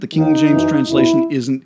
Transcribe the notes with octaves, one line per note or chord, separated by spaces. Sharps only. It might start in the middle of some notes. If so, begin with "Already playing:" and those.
D#2 D#3 D#4
F#2 E3
E2 B2 E4